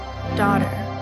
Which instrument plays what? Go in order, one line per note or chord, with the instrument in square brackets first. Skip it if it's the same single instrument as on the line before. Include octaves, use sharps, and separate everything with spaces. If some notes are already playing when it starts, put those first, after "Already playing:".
[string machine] E3 A3 C4